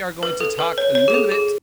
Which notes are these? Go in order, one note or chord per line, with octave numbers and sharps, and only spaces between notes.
B4
A4
B4
C#5
C#5
G#4
A4
G#4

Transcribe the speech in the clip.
are going to talk a little bit